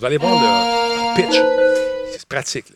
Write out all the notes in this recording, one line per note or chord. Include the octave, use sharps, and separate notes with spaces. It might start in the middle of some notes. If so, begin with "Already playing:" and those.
A#3 F5 F6
D#4 B4 C5
C5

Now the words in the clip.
Vous allez voir leur pitch. C'est pratique.